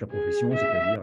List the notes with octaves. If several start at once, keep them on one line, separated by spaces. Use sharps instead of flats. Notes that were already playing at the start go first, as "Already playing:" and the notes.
G#4
E5